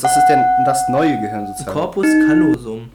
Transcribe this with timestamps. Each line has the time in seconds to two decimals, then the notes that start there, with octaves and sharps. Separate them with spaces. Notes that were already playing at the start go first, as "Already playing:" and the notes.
0.05 F#5
2.03 D#4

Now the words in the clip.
Das ist der, das neue Gehirn sozusagen. Corpus callosum.